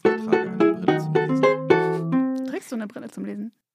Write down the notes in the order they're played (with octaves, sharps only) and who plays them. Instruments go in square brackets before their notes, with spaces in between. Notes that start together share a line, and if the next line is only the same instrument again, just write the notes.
[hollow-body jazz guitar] A3 F#4 A4
F#4 A4
F#3
E4 G#4
D#3 D#4 F#4
F#4 A4
C4
G#4 C5
E3 F#4 A4
C4